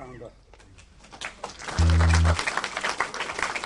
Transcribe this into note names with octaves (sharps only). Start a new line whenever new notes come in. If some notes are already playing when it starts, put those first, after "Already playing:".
E2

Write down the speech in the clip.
aandacht.